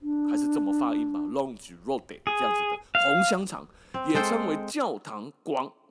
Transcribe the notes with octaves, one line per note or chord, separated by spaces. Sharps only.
D4
G#4
F5
C4
G#3 A4 C5 G5